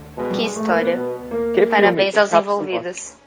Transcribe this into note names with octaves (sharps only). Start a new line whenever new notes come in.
B2 G#3
G3
G#3
A3
A#3
B3
B2
A#3